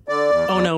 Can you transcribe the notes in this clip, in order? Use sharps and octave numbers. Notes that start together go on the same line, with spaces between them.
D3 D5
E2
E2